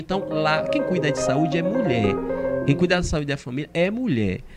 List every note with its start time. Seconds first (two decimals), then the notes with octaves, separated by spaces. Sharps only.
0.11 D#3 C5
0.21 C#5
0.31 G#3 D#5
0.44 C#5
0.49 C4 D#5
0.59 C#5
0.65 D#5
0.69 D#3 C#5
0.79 C5
0.88 C3 A#4
0.97 G#4
1.08 C4 C5
1.17 D#5
1.27 C4 F5
1.46 D#3
1.52 C#5
1.65 F3 C#5
1.75 C5
1.85 F2 F4
2.04 F2 G#4
2.17 A#4
2.24 F2
2.29 C5
2.37 C#5
2.43 C3 C5
2.62 F3
2.81 F3